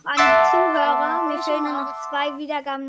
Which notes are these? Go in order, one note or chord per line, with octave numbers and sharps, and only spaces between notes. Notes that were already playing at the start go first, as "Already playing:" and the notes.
E5 F#5 A5 C6 D6 E6